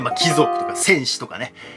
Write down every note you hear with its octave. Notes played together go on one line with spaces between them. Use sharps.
D#5
F#5
F4
D#5
G4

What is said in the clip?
まあ貴族とか戦士とかね、